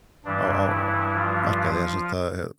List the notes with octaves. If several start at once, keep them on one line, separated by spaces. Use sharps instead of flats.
G2 E3 G3 D4
E4
F3 F4